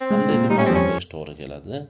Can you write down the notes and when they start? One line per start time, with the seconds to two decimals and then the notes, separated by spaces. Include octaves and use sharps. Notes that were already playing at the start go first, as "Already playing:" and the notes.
Already playing: C4
0.10 G#3
0.30 A#2
0.49 G3 D#4
0.58 C#4
0.66 C4
0.70 F2
0.75 C#4